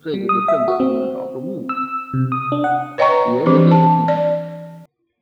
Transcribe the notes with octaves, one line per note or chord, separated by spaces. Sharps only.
G3
D#6
E5
F#4
C4
E6
C3
D#6
D4
F#5
B4 C#5 D#5 G5 A#5 C#6
E3 C4 D4 G4 C5
A5
D5